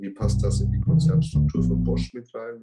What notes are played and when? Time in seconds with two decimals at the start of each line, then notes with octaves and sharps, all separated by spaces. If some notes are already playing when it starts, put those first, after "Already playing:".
0.22 B1 G2
0.86 D#1 C3 D#3 E3
1.33 A1 D2 D3 A3
1.55 A1 F3 B3